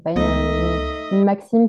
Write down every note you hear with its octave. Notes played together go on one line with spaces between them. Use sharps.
C#2 A3 B3 D#4 D#5 E5